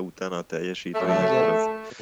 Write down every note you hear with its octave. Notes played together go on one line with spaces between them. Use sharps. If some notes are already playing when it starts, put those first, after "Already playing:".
A3
F#2
A3